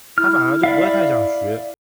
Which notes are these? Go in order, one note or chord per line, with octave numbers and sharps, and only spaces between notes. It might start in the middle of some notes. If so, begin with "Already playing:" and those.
E4 F6
D5 E5 F5